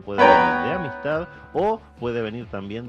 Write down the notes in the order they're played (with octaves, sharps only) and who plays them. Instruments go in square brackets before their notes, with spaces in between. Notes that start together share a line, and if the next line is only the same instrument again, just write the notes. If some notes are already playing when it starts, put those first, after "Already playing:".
[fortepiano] B3 B4 C#5 G5 A#5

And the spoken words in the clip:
puede venir de amistad o puede venir también